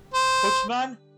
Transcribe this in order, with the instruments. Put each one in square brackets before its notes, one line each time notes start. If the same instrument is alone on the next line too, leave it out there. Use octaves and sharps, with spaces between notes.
[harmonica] C5